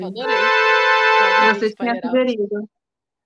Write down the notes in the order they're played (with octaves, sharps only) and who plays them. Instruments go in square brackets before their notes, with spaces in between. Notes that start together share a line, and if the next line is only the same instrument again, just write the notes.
[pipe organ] A4 B4 C5 A5